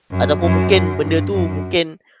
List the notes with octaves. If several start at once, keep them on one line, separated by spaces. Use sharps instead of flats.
F#2
F#2
F#2
G2
F#2